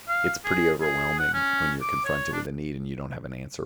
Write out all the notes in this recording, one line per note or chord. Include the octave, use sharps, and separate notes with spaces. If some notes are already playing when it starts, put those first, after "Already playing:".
F5
G#4
G#4
F#5
C#4
D6
C#5
D4